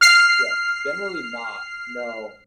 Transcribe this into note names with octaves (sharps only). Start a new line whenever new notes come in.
F6 C7